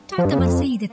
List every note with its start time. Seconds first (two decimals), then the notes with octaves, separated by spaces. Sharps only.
0.18 F3
0.25 G2
0.32 C#3
0.39 F2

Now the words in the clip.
تعتبر سيدة